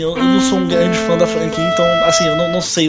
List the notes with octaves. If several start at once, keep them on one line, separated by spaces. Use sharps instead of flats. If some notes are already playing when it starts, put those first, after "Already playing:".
C4
A3
E5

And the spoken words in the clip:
Eu, eu, não sou um grande fã da franquia, então, assim, eu não, não sei